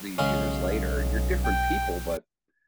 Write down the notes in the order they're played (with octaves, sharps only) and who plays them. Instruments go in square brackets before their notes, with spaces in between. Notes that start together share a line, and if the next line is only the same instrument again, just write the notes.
[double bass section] B1 [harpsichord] C#3 G#3 C#4
[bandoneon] G5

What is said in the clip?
these years later and you're different people, but